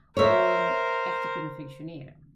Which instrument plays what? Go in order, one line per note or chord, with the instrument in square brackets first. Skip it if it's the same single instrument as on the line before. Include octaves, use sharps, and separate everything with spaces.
[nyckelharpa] A#4 C5 [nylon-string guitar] C#5 E5